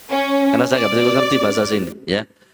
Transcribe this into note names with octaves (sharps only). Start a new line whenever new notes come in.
C#4
D5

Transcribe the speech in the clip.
Karena saya nggak betul ngerti bahasa sini, ya.